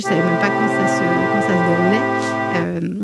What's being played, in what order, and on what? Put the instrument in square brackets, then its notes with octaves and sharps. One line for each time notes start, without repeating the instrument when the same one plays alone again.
[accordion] A2 C3 G4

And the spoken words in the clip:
Je savais même pas quand ça se, quand ça se déroulait. Euh,